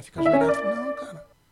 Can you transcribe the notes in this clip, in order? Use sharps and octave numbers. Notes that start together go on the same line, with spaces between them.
E4
E5
C#4
A#4
D5